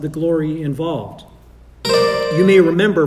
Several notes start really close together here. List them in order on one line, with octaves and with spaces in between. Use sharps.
A#4 C5 D5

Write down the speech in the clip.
the glory involved. You may remember